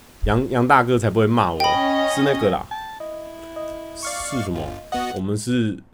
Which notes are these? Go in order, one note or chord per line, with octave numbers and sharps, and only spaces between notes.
C#4 D#5 G5 B5
G5 A5
E4 D#5
D#5
D5 F5 C#6
G1 F4
B3 F#4 D#5 F#5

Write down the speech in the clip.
杨杨大哥才不会骂我嘞，是那个啦，是什么？我们是